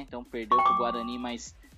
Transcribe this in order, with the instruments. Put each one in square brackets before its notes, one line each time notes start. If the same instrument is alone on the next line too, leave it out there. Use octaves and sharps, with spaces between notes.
[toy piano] C#6
G5
D6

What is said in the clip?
Então perdeu para o Guarani, mas